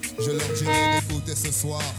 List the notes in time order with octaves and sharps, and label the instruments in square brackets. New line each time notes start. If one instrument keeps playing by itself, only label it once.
[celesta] A4
A#4
A#4
[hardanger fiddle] D#4 [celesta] A#4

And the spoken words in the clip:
Je leur dirai d'écouter ce soir